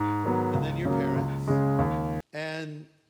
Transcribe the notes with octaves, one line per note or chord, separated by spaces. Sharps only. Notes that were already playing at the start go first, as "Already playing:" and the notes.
Already playing: G#2
D#3 F#3 B3
C#2
C#3 F#3 A#3
C#2
C#3 G#3
D#2